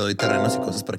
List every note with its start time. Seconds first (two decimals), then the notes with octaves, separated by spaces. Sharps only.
0.19 B1 C3 F5